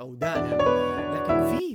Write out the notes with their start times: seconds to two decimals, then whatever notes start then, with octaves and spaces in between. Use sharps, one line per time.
0.22 E5
0.35 E2 B2 D4 D5
0.52 D5
0.59 C#5
0.66 B3 B4
0.98 D4 D5
1.28 E2 B2 E4 E5